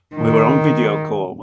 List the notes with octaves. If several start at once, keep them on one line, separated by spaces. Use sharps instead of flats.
D#3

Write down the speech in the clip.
We were on video call.